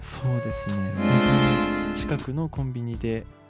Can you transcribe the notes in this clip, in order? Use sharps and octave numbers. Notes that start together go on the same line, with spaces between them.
C#5
G#3 A3 C4 D4 F4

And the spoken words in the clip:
そうですね、うん。本当に近くのコンビニで